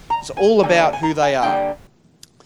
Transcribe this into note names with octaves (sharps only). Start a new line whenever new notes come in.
A#5
G#5
D3 G3 A#3 D4 G#5
G#5
A#5
G#5
D3 G3 A#3 D4 G5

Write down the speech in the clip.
It's all about who they are.